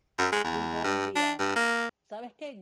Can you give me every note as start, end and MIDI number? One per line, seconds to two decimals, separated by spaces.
0.19 0.29 42
0.32 0.43 56
0.44 0.81 40
0.84 1.07 43
1.16 1.32 62
1.39 1.51 43
1.56 1.87 58